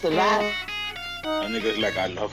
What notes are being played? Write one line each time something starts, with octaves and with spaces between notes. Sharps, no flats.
G#3 C4
F#4
G#4
F5
D#4 F#5
F5
D#5
C#5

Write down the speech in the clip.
the best. That nigga's like, I love